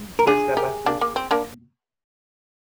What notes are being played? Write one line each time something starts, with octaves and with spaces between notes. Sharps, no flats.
A#4
D4 F4 G#4
G4 A#4
A#3 D4
A#3
C4
A#3 D4